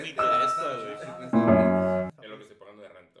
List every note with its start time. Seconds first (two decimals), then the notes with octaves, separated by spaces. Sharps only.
0.18 D#5 E6
1.33 A#2 E4
1.48 F#2 C#4